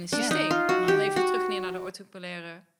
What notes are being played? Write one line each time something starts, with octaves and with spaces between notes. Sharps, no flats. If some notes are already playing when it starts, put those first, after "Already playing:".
D4
D#4
F4
F#4
G4
F#4